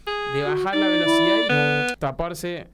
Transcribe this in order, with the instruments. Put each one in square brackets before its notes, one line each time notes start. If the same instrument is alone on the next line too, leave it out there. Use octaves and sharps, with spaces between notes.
[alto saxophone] G#4
[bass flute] F#4
[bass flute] D#4 [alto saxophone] D5
[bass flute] E4
[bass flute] D3 [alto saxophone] B3